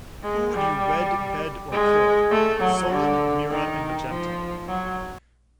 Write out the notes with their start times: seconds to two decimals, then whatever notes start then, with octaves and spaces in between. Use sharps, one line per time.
0.23 G#3
0.53 G3
1.72 G#3
2.31 A3
2.60 F#3
2.90 D3
3.50 D#3
4.09 F3
4.68 F#3